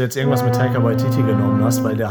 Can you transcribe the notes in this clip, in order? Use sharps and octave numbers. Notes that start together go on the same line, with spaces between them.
A#2 B3
C4